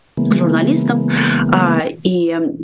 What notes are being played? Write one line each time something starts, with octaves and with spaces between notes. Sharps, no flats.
C#3 E3 G#3 A#3 B3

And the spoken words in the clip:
журналистам. А, и